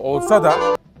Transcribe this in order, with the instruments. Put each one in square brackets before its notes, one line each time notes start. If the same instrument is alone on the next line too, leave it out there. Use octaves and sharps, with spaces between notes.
[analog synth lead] F4
G4
A4
[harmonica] F3 F4 [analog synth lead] B4
[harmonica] D4